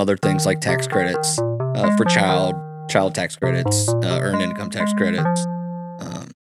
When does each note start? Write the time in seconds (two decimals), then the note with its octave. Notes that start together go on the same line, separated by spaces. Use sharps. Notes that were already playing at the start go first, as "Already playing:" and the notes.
0.23 D#3
0.69 C3
0.92 D#3
1.14 D#3
1.38 A#2
1.60 C3
1.84 G#3
2.06 F3
2.29 D#3
3.43 C3
3.66 G#2
3.88 A#2
4.11 C3
4.34 G#3
4.80 G#3
5.18 D#3
5.25 F3